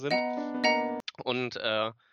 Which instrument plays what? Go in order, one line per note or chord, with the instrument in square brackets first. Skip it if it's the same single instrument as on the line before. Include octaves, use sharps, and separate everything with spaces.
[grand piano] B3 [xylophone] D#5 F#5 A#5
[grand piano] D4
B3
[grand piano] A#3 [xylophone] D#5 F#5 A#5